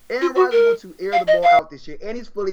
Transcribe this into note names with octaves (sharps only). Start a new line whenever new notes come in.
F4
F#4
A#4
F5
D#5
F5